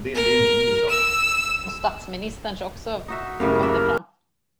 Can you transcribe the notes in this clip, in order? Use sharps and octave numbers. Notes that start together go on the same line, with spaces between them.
A#4
E6
D#4 F#4 E5
F#2 A2 C#3 G3 A#4 F5
A#3 D4 A#4 E5